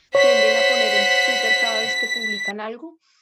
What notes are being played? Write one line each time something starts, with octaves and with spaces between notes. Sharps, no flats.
C5 C#5 F#5 B6